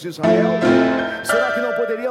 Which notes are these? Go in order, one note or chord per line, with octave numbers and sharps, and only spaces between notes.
F3 A3 E4
F1 A2 C4 F4 C5 E5
G6
D5 E5 F6 G6 A6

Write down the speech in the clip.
de Israel? Será que não poderia